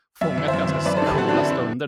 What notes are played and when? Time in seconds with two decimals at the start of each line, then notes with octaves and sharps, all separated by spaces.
0.21 F#2 E5
0.38 E3
0.48 C5 E5
0.54 F#2
0.69 E3
0.86 F#2 B4 D5
0.96 A4 C5
1.02 D3 G4 B4
1.18 F#2 F#4 A4
1.28 D4 F#4
1.34 D3
1.39 E4
1.50 E4